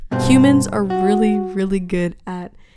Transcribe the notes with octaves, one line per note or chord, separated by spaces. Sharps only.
G2 B2 C4 C5
F#4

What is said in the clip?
humans are really really good at